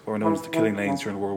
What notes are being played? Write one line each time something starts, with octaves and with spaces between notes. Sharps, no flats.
E3
E3
C#3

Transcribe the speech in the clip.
what are known as the killing lanes during World